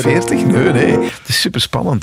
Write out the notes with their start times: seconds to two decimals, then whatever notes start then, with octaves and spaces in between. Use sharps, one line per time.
0.04 A#2 A#4
0.29 F3 A3 C4
0.53 A#2 A4
0.65 F#4
0.78 F3 A3 C4
0.90 A#4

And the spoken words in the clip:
40. Nee, nee, het is super spannend.